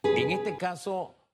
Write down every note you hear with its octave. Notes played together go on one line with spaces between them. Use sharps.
G#4 B4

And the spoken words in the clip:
En este caso,